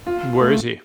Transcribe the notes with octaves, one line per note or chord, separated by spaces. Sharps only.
F4
A3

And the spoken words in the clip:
Where is he?